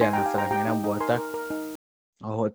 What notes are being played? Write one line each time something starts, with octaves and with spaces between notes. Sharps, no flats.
D#4 G#5 C6
G5 A#5
G4
F5 G#5
C5 G5 A#5
G4 G5 A#5
D#4
D#4
A#4 G#5 C6
A#4
A#4
D#4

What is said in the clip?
ellenfelek még nem voltak, ahol